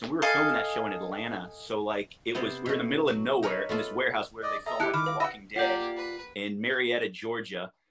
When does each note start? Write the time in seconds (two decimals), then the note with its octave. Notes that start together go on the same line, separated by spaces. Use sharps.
0.22 A4 D#5 F5 G#5
2.35 C3 B3 C5 D5
2.66 B2 A3
3.10 F#3
3.43 D#4 A#4 B4 C#5 E5
3.69 A3 B3 F4 A4
4.43 D5 D#5
4.66 A4 D#5 E5 A#5
4.80 E4 G4 A5 F#6 C#7
4.94 D#3 B5 D6 F6
5.06 B4 F5
5.20 D#5 F#5 E6 A#6
5.56 A#3 F4 G4 D5 F#5 G6
5.97 B4